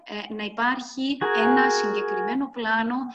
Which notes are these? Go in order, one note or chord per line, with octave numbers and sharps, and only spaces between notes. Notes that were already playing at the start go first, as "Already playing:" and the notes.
F#4 G#4 A#4 G#5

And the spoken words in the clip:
ε, να υπάρχει ένα συγκεκριμένο πλάνο